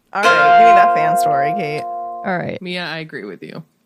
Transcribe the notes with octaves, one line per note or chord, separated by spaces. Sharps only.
A#3 F4 C5 F5